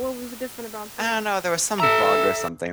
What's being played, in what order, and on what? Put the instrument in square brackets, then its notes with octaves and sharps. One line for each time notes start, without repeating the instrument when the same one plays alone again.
[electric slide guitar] A4 A#5 [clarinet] E5
[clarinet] E5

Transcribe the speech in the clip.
What was different about that? I don't know. There was some bug or something.